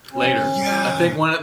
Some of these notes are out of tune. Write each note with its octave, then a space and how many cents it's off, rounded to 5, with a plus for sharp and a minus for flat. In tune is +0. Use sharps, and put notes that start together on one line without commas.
C#4 -30